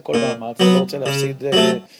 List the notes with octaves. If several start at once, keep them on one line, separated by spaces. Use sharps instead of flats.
A#2
F#3 B3
C#3
F#3 A3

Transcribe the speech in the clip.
כל מאמץ, אתה לא רוצה להפסיד, אה,